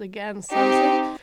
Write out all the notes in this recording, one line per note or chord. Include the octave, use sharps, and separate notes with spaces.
C4 D#4 G4